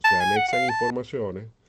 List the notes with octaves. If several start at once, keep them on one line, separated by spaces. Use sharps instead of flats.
A5
G#5
F#5
F#5
F5
A5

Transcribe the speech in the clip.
se anexan informaciones,